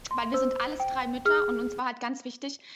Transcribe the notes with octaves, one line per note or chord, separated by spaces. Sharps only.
C6
C5 E6
G5
G#4 F6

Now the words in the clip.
Weil wir sind alles drei Mütter und uns war halt ganz wichtig,